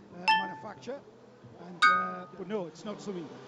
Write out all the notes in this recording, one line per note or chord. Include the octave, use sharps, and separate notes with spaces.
A5 A6 G7
D#6 F#6 G6 C#7